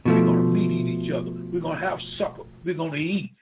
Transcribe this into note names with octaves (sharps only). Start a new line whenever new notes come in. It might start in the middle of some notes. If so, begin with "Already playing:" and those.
B2 F3 A3